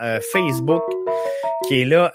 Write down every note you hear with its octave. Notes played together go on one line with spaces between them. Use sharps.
A#4
E5 A#5 D6
E4
A#4 E5 A#5 C#6
F#4
A#4 E5 B5
C#5
E5 A#5
F#4